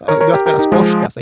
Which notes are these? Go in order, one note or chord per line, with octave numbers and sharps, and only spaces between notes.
A#4 C#5
A#4 C#5
G4 A#4
G4 A#4
D#4 G4
F3 G#3